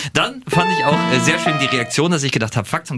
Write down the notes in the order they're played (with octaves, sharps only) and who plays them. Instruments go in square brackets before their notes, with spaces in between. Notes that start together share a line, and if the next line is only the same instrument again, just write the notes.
[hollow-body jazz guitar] G#4 A4 [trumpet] A5
[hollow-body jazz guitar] F3 A#3 [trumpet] E4
[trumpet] D#5 [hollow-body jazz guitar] F5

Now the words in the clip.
Dann fand ich auch äh, sehr schön die Reaktion, dass ich gedacht habe, fuck, zum